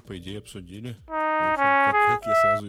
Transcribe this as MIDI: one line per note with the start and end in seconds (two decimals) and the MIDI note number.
1.11 1.54 63
1.57 1.90 61
1.93 2.14 68
2.25 2.57 76